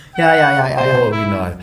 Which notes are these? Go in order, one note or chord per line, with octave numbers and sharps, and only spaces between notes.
F#5
C5
E4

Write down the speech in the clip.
Ja, ja, ja, ja, Nur ja. original.